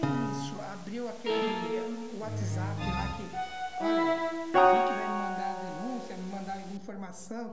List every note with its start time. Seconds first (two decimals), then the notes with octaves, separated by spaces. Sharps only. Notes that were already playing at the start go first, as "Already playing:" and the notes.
0.03 C#3
1.26 E4 A4 A#4
1.42 A#3
2.20 G#2 D#3
2.79 C2 F2 F5 A5 D#6 A6
3.35 F#5
3.81 E4
4.54 F#4 C#5 F#5 G5 A#5 D#6